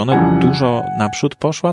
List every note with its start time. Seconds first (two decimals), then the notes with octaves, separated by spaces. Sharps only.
0.12 F2 C#3 E3 G3 F#5 G#5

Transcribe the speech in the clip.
ona dużo naprzód poszła,